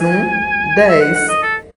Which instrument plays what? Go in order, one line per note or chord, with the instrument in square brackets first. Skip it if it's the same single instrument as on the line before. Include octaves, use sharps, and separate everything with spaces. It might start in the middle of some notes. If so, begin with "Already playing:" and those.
Already playing: [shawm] G#5
E5
F#5
F#5
D#5
A4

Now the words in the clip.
um, dez.